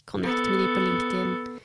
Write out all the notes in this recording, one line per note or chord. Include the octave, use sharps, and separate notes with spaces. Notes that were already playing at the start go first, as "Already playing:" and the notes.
B3 A4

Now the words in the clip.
Connect med de på LinkedIn.